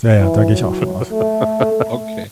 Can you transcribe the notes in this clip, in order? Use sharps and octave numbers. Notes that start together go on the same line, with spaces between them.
E3
F#3
A3
A3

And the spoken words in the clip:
Ja, ja, da gehe ich auch von aus. okay.